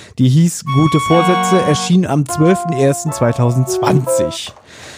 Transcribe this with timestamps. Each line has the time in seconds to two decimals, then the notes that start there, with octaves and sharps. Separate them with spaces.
0.67 C#6
1.09 F#3 A#3 F#5
2.29 F4
3.06 C#5 E5 A5
3.67 F#4
4.06 E4 C5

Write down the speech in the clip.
Die hieß Gute Vorsätze, erschien am 12.01.2020.